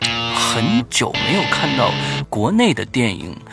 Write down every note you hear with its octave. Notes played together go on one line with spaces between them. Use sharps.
A#2
C#2 D4